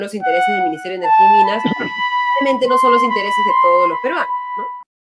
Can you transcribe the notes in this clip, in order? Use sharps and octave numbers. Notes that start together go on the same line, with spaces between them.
F#5
A5
B5
C6
B5
C6
B5
B5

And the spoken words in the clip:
los intereses del Ministerio de Energía y Minas, no son los intereses de todos los peruanos, ¿no?